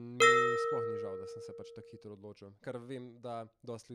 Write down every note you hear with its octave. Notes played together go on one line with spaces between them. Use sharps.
A#4 E6 A#6